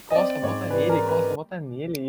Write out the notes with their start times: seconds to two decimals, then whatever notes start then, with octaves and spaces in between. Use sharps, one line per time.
0.10 D#5
0.15 C4 D5
0.42 G#2 C#5
0.70 E3 B4
0.89 A#4
0.99 G#3
1.08 B4